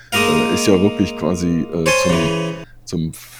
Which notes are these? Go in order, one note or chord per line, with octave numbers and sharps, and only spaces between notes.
G#3 A#3 D#4 A#4 F5
C5 C#5 G#5 A5 C6
C#3 E3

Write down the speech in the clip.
äh, ist ja wirklich quasi äh, zum, zum